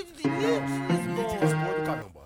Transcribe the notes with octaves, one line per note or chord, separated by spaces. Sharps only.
C#3
F3
D#3